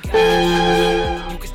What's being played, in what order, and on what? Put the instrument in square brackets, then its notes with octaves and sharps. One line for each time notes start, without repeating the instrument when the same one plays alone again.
[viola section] F3 G5 G#5 [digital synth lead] A4